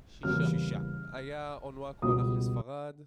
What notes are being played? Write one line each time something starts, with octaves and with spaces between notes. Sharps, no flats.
E2 C#3 E3 G3 A#3 F6
C#2 B2 G3 D#6